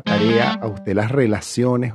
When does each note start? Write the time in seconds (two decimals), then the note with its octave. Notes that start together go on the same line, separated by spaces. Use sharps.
0.07 F3 G#3
0.19 A3
0.30 G#3
0.40 G3 A3